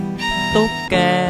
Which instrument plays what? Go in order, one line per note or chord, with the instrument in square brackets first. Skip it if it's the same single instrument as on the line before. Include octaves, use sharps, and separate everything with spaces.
[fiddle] A#5